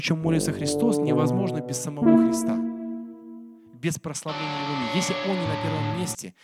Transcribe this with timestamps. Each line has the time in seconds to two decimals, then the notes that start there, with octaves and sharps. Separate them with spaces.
0.22 G1
0.60 D3
1.06 B2
2.02 A#3 E4
4.28 F#3 D4
4.82 C#5
5.46 A2